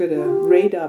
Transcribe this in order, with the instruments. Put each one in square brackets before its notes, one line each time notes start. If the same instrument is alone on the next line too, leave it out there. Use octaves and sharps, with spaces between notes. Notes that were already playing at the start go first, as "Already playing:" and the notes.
[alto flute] F4
G4